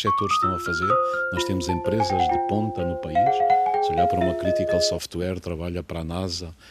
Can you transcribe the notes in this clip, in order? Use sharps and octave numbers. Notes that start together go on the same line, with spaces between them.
C#6
D6
D#6
F4 E6
F6
E6
C5 D#6
F6
F4 B5
A5
C5
G#5
G5
F#5
F4 G5
C5
F5
G#4 F#5
F5
F#5
G#5
G#4 G5
F5
F4 E5
D#5
G#4 D#5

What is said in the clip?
setores estão a fazer. Nós temos empresas de ponta no país. Se olhar para uma Critical Software, trabalha para a NASA,